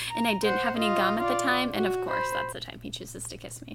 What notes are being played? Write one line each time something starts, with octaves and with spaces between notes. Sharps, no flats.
A#5
C5 F#5
F4 D#5
F4 D5
F#4
C5 B5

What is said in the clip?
And I didn't have any gum at the time. And of course, that's the time he chooses to kiss me.